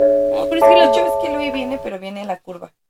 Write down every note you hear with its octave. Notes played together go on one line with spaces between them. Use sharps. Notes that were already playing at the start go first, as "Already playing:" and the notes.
Already playing: D4 G#4 C#5 E5
G#4 C#5 E5 A5 D6